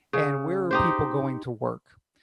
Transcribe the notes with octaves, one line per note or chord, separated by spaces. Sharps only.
C#3
D#4 G4 C5